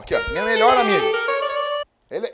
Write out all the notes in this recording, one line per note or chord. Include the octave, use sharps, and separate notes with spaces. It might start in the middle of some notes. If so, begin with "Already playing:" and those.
A#4
B4
A4
G#4
G4
G4
A4
A#4
C#5
D5
C#5
D5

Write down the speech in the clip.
aqui, ó, minha melhor amiga. Ele,